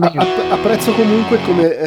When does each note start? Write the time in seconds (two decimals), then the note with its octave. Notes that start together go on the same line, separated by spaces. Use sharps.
0.21 E3 F#4
0.44 E2
0.66 C3
0.88 F#3
1.10 F#2
1.32 C#3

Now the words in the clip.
me... App- apprezzo comunque come